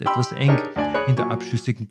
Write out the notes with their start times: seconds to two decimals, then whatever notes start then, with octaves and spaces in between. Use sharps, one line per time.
0.06 G4 G5 B5 C6 E6
0.48 D4 D#4 G4 G#4 A#4 C#5
0.76 D2 D4 D5 G#5
0.94 G#4 C#5 D5 B5 F#6
1.17 A#2 F#3 G#5 C#6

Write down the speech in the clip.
etwas eng in der abschüssigen